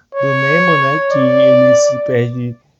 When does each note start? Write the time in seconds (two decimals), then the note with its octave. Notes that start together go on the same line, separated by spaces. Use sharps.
0.15 C#5
1.11 D5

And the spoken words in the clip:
do Nemo, né? Que ele se perde